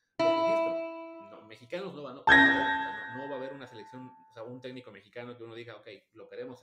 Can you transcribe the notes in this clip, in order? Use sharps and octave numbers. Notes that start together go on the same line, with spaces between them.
E4
A5 G6 G#6 A#6